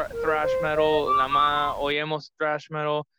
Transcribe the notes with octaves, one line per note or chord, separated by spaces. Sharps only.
A#4
C5
D#5
D6
D6
C6